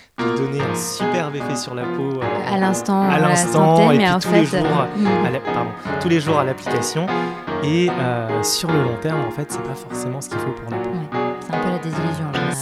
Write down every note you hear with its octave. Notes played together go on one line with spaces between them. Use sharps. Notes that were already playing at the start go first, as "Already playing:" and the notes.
B2 A#3 F4
G#2 F3 A#3
B2 G#3 D#4 G#4
B2 G#3 D4
F3 B3 F4
G#2 F#3 A#3 D4 G#4
A#2 G#3 B3 D4
F2 D3 G#3
A#2 F3 A#3 F4
D#3 G#3 D4 F#4
F3 G#3 D#4
D3 F3 A#3 D4 F#4
G#2 F3 A#3 F4 G#4
F3 B3 D#4 G#4
F#2 D3 G#3
G#2 F#3 D4
D#3 G#3 B3 D#4 F#4
F3 B3 F4 G#4
F#2 D#3 A#3
F3 B3 D#4 F#4
D#3 G#3 D#4 G#4
F#2 D#3 A#3 F4 G#4
D#3 A#3 F4 G#4
A#2 F#3 A#3
B2 F#3 D4
G#2 D#3 A#3 F4 G#4
A#2 F#3 D4 F#4
B2 F#3 D4 G#4
D#3 G#3 B3
F#2 F3 G#3
D3 F3 B3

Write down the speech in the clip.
de donner un superbe effet sur la peau à l'instant, à l'instant, et puis tous, les jours, mm. à pardon, tous les jours à l'application. Et sur le long terme, en fait, c'est pas forcément ce qu'il faut pour la peau. C'est un peu la désillusion en général.